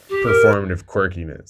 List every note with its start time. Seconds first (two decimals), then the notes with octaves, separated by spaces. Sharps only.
0.09 G4
0.26 A#4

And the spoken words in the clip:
performative quirkiness.